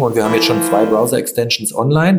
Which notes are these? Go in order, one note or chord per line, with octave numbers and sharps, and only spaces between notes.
E3 F3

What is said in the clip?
Und wir haben jetzt schon zwei Browser-Extensions online.